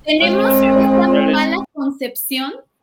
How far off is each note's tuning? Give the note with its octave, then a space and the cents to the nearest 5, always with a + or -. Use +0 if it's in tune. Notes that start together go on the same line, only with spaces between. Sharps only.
G#3 +20 C4 +40